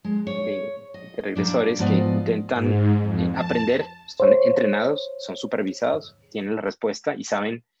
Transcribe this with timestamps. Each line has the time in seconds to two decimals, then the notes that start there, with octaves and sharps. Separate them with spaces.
0.04 G#3
0.27 C#5
0.94 D#5
1.36 A#2 G3 D4 D5
1.79 G#2 F3 B3 F4 D5 D#5
2.53 G#2
3.01 F2
3.32 A5
4.20 C5 C#5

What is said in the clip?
de, regresores que intentan eh, aprender, son entrenados, son supervisados, tienen la respuesta y saben